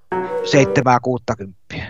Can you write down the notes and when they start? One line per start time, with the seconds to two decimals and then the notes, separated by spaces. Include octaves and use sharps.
0.12 F#3 F#4
0.28 B4
0.38 A#4
0.53 G3
0.67 B4